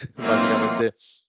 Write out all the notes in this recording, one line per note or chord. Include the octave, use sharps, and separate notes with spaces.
E3 F#3 A#3 C4 D#4 F4